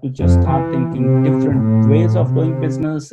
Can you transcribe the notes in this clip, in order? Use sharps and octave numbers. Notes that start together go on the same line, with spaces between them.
F2
E3
C3
A2
C3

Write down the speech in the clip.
to just start thinking different ways of doing business